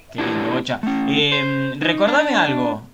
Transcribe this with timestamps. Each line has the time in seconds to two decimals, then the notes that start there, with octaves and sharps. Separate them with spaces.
0.18 D4 E4 G4 B4
0.83 A3 C#4
1.32 C5
1.82 D#4
2.07 D4